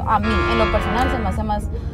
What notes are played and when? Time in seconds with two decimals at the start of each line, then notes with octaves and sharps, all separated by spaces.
0.23 F4 A#4 C#5 E5 G#5 D6
0.72 F2 B3